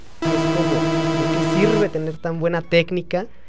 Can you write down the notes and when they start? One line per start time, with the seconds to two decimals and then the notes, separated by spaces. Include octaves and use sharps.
0.22 D#3 E4